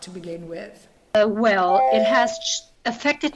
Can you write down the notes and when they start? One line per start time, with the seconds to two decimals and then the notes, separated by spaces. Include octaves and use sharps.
1.68 G5
1.78 C5
1.87 E5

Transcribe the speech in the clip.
to begin with. Uh, well, it has affected